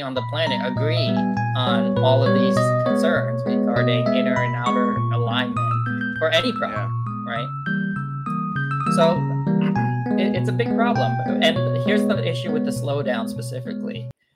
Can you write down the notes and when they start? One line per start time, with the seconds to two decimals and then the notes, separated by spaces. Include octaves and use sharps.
0.17 A#2 B5
0.47 G3 B3 A#5
0.76 A#2 D#5
0.97 E5
1.07 G3 B3
1.17 G#5
1.37 A#2 G#5
1.67 G3 B3 C#5
1.97 A#2 B4
2.26 G3 B3 C#5
2.56 B2 D#5
2.86 G#3 B3 C#5
3.17 B2
3.46 G#3 B3
3.76 B2 D#5
4.06 G#3 B3 E5
4.36 B2 B5
4.66 G#3 B3 C#6
4.97 A#2
5.27 G#3 B3
5.56 A#2 D#6
5.71 E6
5.86 G#3 B3 G6
6.01 G6
6.16 A#2 G6
6.36 E6
6.46 G#3 B3
6.56 E6
6.76 A#2 C#6
7.06 G#3 B3 D#6
7.36 C#3 E6
7.66 E3 G3 A#3 G6
7.96 C#3 E6
8.26 E3 G3 A#3 D#6
8.56 C#3 G6
8.71 E6
8.81 D#6
8.87 E3 G3 A#3 E6
9.01 A#5
9.16 C#3
9.47 E3 G3 A#3
9.76 B2 G#5
10.06 G#3 B3
10.37 B2
10.66 G#3 B3
10.96 B2 G5
11.26 G#3 B3
11.56 B2 C#5
11.86 G#3 B3
12.16 B2
12.46 G#3 B3
12.76 B2
13.06 G#3 B3
13.36 B2
13.66 G#3 B3
13.96 B2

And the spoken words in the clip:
on the planet agree on all of these concerns regarding inner and outer alignment for any product, yeah. right? So it, it's a big problem. And here's the issue with the slowdown specifically